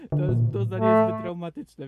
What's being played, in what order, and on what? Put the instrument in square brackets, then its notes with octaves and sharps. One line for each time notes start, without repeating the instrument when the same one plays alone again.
[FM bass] D3
A#2
A2
[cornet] A3